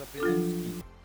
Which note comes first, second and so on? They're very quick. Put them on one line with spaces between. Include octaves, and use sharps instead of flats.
A4 D4 F4 F#3 F3